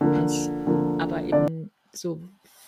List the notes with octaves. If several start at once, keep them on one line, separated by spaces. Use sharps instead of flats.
D3 F3 A#3
D3 F3 A#3
D3 D5